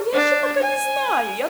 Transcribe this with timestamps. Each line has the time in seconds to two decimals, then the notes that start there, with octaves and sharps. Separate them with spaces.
0.13 D4
0.62 G#5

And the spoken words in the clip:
я еще пока не знаю, я